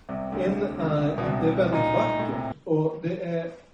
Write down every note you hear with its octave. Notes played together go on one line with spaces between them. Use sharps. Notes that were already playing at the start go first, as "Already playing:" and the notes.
C2 C3
D2 D3
C#2 C#3
B2
C2 C3
A#2 D#4
A2
A2
C3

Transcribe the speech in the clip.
En är att det är väldigt vackert och det är